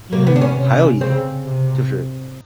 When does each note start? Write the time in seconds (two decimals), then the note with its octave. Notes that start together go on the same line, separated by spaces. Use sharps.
0.12 C3 A#3
0.27 B3
0.36 D4
0.41 C#4
0.56 C3
1.01 C#3 C4
1.45 C3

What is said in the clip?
嗯还有一点，就是